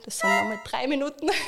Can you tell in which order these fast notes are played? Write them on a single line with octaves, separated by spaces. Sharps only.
E5 B5 A#5 F5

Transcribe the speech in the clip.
Das sind nochmal drei Minuten